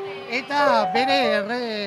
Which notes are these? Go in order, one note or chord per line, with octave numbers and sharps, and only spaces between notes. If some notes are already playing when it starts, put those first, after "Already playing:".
Already playing: G4
D5
C#5
F#5
G5
F#5
D5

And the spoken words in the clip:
eta bere erre,